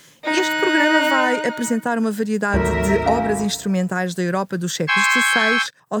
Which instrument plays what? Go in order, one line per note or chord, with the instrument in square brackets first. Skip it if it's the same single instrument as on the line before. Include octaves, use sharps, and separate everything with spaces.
[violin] D#4 F#6
[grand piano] G#1 F#3 A3 [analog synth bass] D2 [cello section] A#4 E5
[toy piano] C#4 F5 G#5
[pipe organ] G5 G#5 C6 C#6 E6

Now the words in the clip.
Este programa vai apresentar uma variedade de obras instrumentais da Europa dos séculos XVI ao